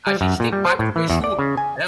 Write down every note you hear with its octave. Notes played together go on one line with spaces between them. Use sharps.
G3
F#2
A#2
G3
C5
A2
E3
E2
D5
C#3
G#5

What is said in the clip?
A gente tem pacto com o Exu. Né?